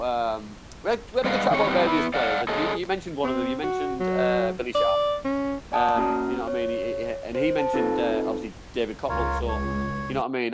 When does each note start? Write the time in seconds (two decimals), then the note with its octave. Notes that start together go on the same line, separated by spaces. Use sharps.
1.24 G3 G#3 B3 B4 D#5 F5
1.51 D#3 F#3 C4 C#5
1.67 C3 E3 G3 B3 C4
1.87 B3 E4
2.14 D5 F5 F#5
2.49 G#4 A4 C#5 D#5
3.24 C4
3.63 F#4
4.00 F#3
4.75 D5
5.25 C#4
5.72 D5 G#5 A5 D#6
5.96 A#3 C#4 F#4 A#5 F6
6.47 C#5
7.35 C5
7.58 A5
7.74 C4 D#4 F4 A4 B4
9.09 C#2 F4 A#4 C#5
9.49 C#5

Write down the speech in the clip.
Um, we had, we had a good chat about various players, and you, you mentioned one of them. You mentioned uh, Billy Sharp. Um, you know what I mean? He, he, and he mentioned uh, obviously David Cotterill. So, you know what I mean?